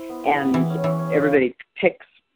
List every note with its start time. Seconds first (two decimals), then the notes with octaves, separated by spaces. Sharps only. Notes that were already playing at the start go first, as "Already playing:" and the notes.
Already playing: E4 C5
0.09 B3
0.24 G4
0.39 B3
0.53 E3 G#3
0.70 C#4
0.84 E3 C#4
0.99 C#4
1.14 F4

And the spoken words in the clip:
and everybody picks